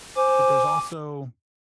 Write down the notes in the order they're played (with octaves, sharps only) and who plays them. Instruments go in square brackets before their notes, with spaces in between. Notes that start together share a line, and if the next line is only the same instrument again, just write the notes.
[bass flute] C5 [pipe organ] G#5 D6